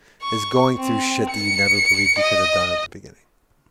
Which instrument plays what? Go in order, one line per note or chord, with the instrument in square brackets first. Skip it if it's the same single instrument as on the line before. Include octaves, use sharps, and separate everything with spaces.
[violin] C#6
C4
C#7
D#5